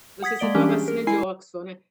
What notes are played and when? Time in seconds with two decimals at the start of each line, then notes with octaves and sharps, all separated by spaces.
0.22 F#5 D#6 G#6 B6
0.39 G#3 A#3 D5 D7 G7
0.55 E3 G3 C#4 D4 G4
0.69 G#4
0.88 A#4
1.07 G#3 E4 G#5 C7